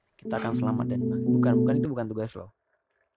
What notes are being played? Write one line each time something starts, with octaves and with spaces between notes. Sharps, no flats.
A3
B2
B2
A3
B2
A3